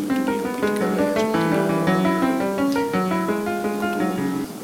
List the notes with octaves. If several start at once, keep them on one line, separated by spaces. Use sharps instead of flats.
C4
A#4
B3
G#3
F#3
D4
A3
E3
G3
E3
F#3
E4
C4
G3
C#4
A#4
F#3
E4
G#3
F4
G#3
F4
F#3
C#3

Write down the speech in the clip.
menty liian pitkälle ja sitten on niin tullut